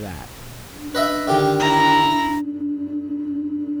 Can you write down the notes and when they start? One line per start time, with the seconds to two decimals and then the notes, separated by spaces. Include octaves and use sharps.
0.95 B4 D#5 E5
1.28 D3 D#3 G4
1.60 E4 A#5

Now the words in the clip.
that.